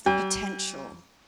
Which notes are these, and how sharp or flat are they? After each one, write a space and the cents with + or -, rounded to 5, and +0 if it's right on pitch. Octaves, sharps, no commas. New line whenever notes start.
G3 -40 G5 +45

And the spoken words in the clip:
the potential